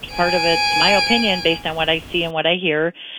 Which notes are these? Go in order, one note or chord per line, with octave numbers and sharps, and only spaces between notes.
G#5 D7